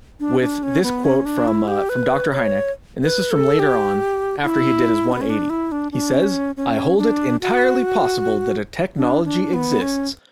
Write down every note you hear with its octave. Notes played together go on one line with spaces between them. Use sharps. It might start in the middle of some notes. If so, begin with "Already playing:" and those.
D4
D4
C#4
B3
C#4
D4
E4
G4
B4
C#5
B4
A4
G4
E4
B3
C#4
D4
E4
D4
D4
C#4
C#4
D4
F#4
D4
D4
B3
C#4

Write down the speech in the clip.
with this quote from uh, from Dr. Hynek, and this is from later on after he did his 180. He says, "I hold it entirely possible that a technology exists